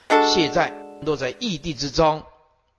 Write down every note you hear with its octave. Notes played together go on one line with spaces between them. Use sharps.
G#3 D4 F#4 A4